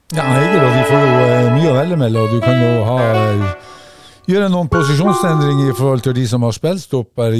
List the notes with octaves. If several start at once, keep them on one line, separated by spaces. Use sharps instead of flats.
D4 A4 E5 G#5 B5
C#5
E4
C3
F#4
D4
G#4 C#6 F6 F#6
F4 F#4 G5 C6 D6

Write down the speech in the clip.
Ja, Eiger og de får jo uh, mye å velge mellom, og du kan jo ha uh, gjøre noen posisjonsendringer i forhold til de som har spillstopper.